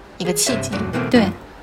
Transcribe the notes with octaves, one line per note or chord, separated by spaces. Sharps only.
G#4
G2 C3 C5 C#5 E5
C2 F2 A2 F#3 D5
B2 E3 A3 A#3 C4
F#2 F3 G3 D4 F4